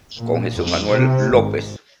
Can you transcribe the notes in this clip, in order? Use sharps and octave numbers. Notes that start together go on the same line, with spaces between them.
A#2
F2
C3
G#1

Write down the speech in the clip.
con Jesús Manuel López,